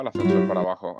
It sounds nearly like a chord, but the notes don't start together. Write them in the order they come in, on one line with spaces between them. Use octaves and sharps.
F4 E4 F#3 G4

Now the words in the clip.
el ascensor para abajo.